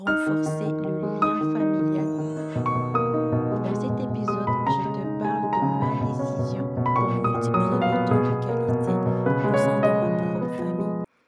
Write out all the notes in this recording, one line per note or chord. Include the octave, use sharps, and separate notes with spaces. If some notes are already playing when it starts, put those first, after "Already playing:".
D#4 F6
D#3
D#3
D#3
D#3
G#3
D#4 D#6
D#3
D#4
D#3
D#3
D#3
D#4
B2
C#6
B2
A#3 D#6
D#4
B2
G#3
G#3
B2
B2
G#3 D#6
B2 B5
C#3 A#5
G#3
D#4
G#3 G#5
G#3
A#5
C#3
B2 B5
B2
C#4
B2
C#4
B2
B5
A#2 C#6
A#2
D#6
A#2
F#3 D#6
B3
F5
B3
B2 G#4
B2
A#3
B2
F#3
B2
C#3 B4
G#3
C#5
C#3
G#3 D#5
F3
F3
B3
F3
G#3